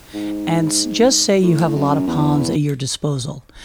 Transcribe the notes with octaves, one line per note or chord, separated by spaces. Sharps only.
G#2
A2
F#2
E2